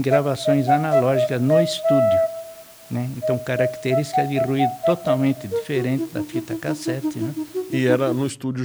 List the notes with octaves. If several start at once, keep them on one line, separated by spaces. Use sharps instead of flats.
E5
D#5
F#5
E5
D#5
D#5
E5
D#5
D#5
E5
F#5
E5
F#5
E5
D#5
A#4
F#4
E4
D#4
E4
E4
D#4
E4
D#4
E4
D#4
F#4
E4
D#4
E4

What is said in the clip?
gravações analógicas no estúdio. Né? Então, característica de ruído totalmente diferente da fita cassete. Né? E era no estúdio